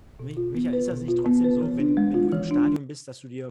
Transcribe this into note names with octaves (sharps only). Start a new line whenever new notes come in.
B2
F4
B3
B4
B2
F4
B3
B4
E3
D4
G#3
F4
E3
D4